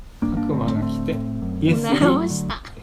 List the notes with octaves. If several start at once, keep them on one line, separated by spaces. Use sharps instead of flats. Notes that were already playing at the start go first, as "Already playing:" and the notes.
G2 A#3 D4
A#3 D4
D3 A3 C4
A3 C4
D4
A2 A3 C4
A2
F#2
D3
G2 F#3 A3
D3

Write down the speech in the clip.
悪魔が来てイエスに。おならをした。